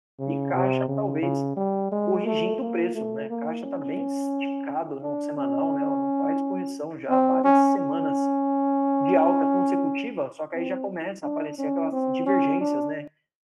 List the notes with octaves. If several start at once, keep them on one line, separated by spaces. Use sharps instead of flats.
C#3
C3
C#3
C#3
G3
G#3
A3
A#3
A3
A#3
C#4
D4
C#4
C4
C#4
C#4
C4
D4
C#4
C4
C#4
D4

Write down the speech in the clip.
E caixa talvez corrigindo o preço, né? Caixa está bem esticado no semanal, né? Não faz correção já várias semanas de alta consecutiva, só que aí já começa a aparecer aquelas divergências, né?